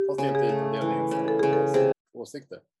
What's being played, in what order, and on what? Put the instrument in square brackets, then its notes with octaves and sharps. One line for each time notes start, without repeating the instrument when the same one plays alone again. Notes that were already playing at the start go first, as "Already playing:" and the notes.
Already playing: [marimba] G4
[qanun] C#3
[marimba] G#4
[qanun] A3
E3
C#3
[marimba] A4
[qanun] C#3 [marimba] G#4
[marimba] A4
[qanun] C3 [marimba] G#4